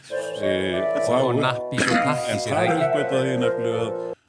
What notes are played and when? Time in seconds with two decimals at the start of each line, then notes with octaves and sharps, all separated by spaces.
0.11 A2 E3 C5 D5
0.42 C#5 D#5
0.72 D5 E5
1.31 B2
1.91 D#5 F5
2.51 A#2 F3 E5 F#5
2.66 F5 G5
2.81 E5 F#5
2.96 B4 C#5
3.11 C5 D5
3.41 A#4 C5
3.71 A#2 F3 A4 B4